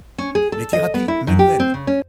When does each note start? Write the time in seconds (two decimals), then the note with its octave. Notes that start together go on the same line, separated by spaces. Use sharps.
0.18 C#4
0.35 G#4
0.52 A4
0.73 D#5
0.94 B3
1.08 E4
1.27 F#2
1.39 G4
1.60 C4
1.74 C#3
1.87 C#4